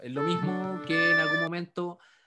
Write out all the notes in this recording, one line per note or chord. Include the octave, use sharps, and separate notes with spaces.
A4
D4
D5 A6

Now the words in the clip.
Es lo mismo que en algún momento